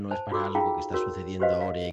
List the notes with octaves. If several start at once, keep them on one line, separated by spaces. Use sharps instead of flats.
C5 G#5 A5
F4 F#4 A4 D6 E6
D#4 F4 G#4 F5 G5 A#5
F#4 A#4 C#5
F#4 G4 B4 C5 D#5 F5
F5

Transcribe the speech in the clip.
no es para algo que está sucediendo ahora y hay